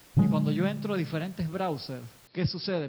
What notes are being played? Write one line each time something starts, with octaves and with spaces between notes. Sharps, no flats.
A#2 D3 F#3 G#3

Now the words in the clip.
Y cuando yo entro a diferentes browsers, ¿qué sucede?